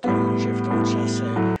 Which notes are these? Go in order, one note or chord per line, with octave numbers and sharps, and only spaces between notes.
A2 G3 B3
A2 G3 B3
A2 F#3 A3